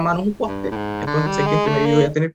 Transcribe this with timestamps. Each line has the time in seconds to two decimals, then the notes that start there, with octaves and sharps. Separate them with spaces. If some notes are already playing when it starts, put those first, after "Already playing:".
0.47 G2
0.71 A2
0.76 G#2
1.07 D3
1.27 G3
1.46 G#3
1.66 A3
1.86 A#3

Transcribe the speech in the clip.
mano es un poste, entonces aquí entre medio voy a tener